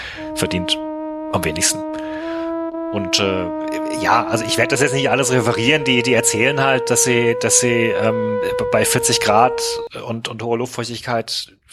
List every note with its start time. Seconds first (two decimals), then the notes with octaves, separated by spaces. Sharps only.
0.17 D#4
1.70 D#4
2.21 E4
2.72 E4
3.24 D#4
4.25 E4
4.77 B4
5.28 A#4
5.79 A#4
7.32 B4
8.85 A#4